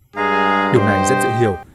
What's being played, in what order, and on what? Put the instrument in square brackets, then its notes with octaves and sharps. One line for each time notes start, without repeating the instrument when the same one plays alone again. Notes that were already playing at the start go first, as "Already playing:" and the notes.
[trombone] G2 [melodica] G#3 F5 A#5 [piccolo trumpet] G#4
[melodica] G4 D#5 [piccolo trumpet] C5 [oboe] G5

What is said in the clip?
Điều này rất dễ hiểu,